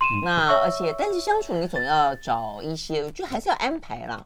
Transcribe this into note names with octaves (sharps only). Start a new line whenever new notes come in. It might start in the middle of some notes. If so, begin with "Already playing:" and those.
C6 D#7 E7
C#5 E5 C#6 E6
A6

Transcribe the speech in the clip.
嗯、那而且，但是相处你总要找一些，就还是要安排啦。